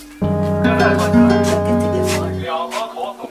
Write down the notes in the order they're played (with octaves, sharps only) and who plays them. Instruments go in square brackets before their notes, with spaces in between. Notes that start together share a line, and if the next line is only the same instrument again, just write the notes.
[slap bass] F#2 D#3 G3 [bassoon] G#3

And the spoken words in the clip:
要给这个猫。